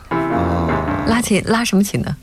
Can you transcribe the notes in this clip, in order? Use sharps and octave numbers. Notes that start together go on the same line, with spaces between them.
C3 E3
A#2 C#3
G#2 C3
G2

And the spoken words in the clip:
呃，拉琴拉什么琴呢？